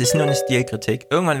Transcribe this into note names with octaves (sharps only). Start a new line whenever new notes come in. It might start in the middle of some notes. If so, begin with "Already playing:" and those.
B4
D5
G4
F#5
C#5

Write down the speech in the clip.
ist nur eine Stilkritik. Irgendwann